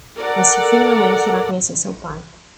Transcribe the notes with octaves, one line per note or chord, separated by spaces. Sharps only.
A4 A#4 D5 F#5